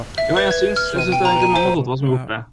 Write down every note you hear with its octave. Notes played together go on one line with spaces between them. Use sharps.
E5
B4
G#6
F6
D#7
G5
A#5
D#7
C5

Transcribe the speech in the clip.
Ja, jeg syns, jeg syns det er egentlig mange av Tottenham som har gjort det.